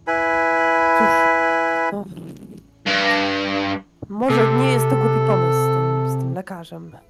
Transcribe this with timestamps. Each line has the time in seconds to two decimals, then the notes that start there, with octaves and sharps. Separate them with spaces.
0.07 E4 B4 G#5 B5
2.87 G2
4.30 C3 A4